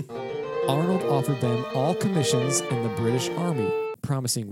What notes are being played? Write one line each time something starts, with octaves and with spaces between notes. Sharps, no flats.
A#2
C3 A#4
D3
D3 C5
D#3
F3
D#3
D3
C3
A#2 D#5
G3
G3
A3
A3
A#3
A3
G3
G3 D#5
A#3
A3
F3 D5
D3
D#3 A#4
D#3
F3
G3
F3
D3
A4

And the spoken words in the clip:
Arnold offered them all commissions in the British army, promising